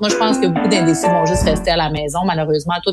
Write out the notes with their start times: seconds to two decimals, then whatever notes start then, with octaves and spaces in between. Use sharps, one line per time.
0.10 F4 G#4 B4
0.30 C4
0.56 A3 B3 D4 F5 F#5
0.75 E4 E5 F#5
1.03 G#4 D5 A5
1.41 F#2 A2 F#3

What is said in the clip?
Moi, je pense que beaucoup d'indécis vont juste rester à la maison, malheureusement malheureusement, taux